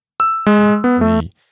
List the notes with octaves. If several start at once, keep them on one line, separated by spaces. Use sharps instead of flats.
E6
G#3
B3
A3